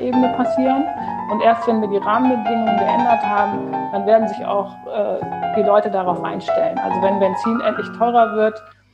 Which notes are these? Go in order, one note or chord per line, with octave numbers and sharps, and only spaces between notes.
C3 D#3 G3 G5 A5
F5 G5
F5
E5
G#5
F5 G5
F5 G5
F#5 G#5
A#2 F#3 G5 A5
G#5 A#5
A5 B5
A#5 C6
B5 C#6
C6 D6
B5 C#6
G5 A5
C3 E3 G3
A#5
A5
F#5 G#5
F5 G5
A#2 F#3 F5 G5
G5 A5
G#5 A#5
G5 A5
F#5 G#5
F#5 G#5
G5 A5
C3 D#3 G3
G5 A5
F5 G5
E5 F#5
F#5 G#5
B2 F#3
C#3 F3 F#5 G#5
F#5 G#5
F5 G5
E5
F5
C#3 E3 G3
E5 F#5
G5 A5
A#2 G3 G#5 A#5
G#5 A#5
G5 A5
A5 B5
G#5 A#5
D6 E6
D#6 F6
E6 F#6
A#2 F#3 F6 G6
D#6 F6